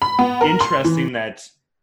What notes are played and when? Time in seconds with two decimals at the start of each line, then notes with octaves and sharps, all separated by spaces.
0.02 B5
0.19 B3
0.41 A#4
0.61 C6
0.84 E3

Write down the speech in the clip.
interesting that